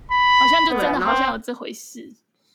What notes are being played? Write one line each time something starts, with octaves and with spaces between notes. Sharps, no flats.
B5
B3
C4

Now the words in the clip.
好像就真的好像有这回事。